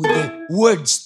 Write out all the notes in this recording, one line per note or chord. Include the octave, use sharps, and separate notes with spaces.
A4
G#4
E4